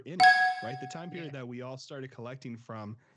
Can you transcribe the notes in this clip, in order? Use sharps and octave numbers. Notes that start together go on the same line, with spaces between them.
F#5 G#6